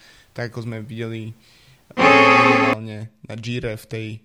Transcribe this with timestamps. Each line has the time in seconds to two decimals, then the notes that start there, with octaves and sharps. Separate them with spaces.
1.98 C4 C#4 G#4 A4 C#5